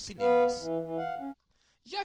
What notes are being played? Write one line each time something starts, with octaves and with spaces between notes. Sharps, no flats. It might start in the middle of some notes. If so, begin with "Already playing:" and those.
B3 B4 F5
E3
E3
F5 F#5
C#4